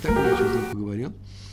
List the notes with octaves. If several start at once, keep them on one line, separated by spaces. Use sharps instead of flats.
A#3 A#4
G4
F#4
G4